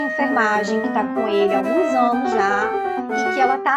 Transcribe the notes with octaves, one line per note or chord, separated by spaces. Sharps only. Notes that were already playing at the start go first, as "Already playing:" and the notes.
Already playing: D#5
B3
A3
G3
A3
B3
C4
G4 E5
E4 E5
F#4
C4 E5
E4 E5
D#4
C4
B3
B3 G5
F#4
A4
G4
B4
A4
G4
F#4
B3
A3 F#5
F#4
G4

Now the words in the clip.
enfermagem que está com ele há alguns anos já, e que ela está